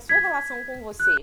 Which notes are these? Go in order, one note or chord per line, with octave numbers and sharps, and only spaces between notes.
G#6 B6
F#6